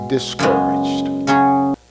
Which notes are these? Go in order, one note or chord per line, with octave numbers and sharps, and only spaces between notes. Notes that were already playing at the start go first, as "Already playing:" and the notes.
Already playing: B2 G#3
F#2 C#3 G#3 B3
C#3 F#3 C#4 G#4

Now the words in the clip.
discouraged.